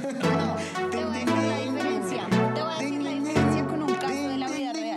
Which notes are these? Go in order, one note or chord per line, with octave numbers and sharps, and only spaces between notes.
F#2 E3 A3 E5
F#4
A2 A3 E4
F#4
B2 F#3 A3 A4
F#2 C#3 A3 F#4
F#4